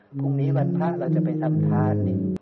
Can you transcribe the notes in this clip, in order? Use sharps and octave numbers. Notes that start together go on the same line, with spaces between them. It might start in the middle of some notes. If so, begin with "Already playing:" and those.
C#3
F3
D#3
G#2
F#2